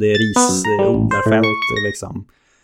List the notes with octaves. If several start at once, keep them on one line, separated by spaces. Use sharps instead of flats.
A6
B3
F#2
A#5
G3
A1
C5
A2
C#6
C#6
A#6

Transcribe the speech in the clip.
det är risodlarfält och liksom